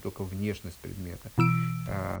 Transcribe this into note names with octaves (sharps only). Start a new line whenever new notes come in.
B2 E3 E6 D7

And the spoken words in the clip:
только внешность предмета. А,